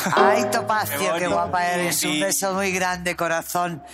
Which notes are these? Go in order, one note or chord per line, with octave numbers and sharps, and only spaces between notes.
G#3 B3 G4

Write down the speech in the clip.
Ay, Topacio, Qué guapa eres. Sí. Un beso muy grande, corazón.